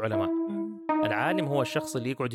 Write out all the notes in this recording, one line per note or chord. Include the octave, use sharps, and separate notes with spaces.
E4
D#4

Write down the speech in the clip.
علماء. العالم هو الشخص اللي يقعد